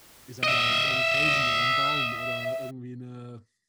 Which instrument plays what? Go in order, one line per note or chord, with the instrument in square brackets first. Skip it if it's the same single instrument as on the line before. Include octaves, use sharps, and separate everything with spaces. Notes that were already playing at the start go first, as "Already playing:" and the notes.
[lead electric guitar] D#5 E5